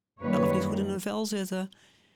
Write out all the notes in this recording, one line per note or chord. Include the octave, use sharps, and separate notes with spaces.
F#2 D#3 G3 A#3 B4 C#5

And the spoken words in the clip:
wel of niet goed in hun vel zitten.